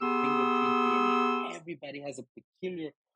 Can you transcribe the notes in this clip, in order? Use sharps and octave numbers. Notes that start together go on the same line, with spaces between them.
B3 G4 G#4 C6 D#6 E6